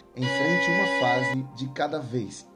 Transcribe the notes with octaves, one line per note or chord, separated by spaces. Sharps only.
C#4 B4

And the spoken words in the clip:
enfrente uma fase de cada vez.